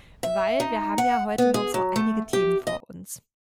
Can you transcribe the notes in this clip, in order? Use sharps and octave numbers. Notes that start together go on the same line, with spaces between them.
E5
D#4
F#5
B3
G#4
F#3
A3
G4
D#5